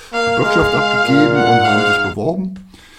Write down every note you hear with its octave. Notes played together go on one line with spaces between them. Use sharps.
A#3 F5
G#3 F5
G#3
A#2
F#5
G#2 F5